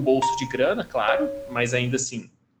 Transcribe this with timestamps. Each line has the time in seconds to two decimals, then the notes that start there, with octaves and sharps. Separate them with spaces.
0.22 A#5
1.08 C#5